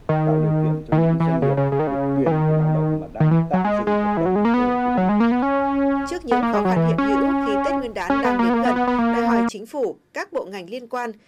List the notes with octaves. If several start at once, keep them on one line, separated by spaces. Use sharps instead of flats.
D#3
D#3
E3
E3
C#3
C#3
C#3
D#3
C#3
E3
D#3
D#3
E3
F#3
G#3
G#3
E3
F#3
G#3
A#3
B3
F#3
G#3
A#3
B3
C#4
B3
A#3
G#3
F#3
E3
C#4
C#4
B3
A#3
B3
A#3
B3
B3
B3
A#3